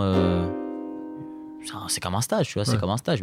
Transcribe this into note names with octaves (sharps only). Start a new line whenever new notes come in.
C4 D#4 F4 G4 B4 D5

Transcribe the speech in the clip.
euh, c'est comme un stage, tu vois, c'est comme un stage.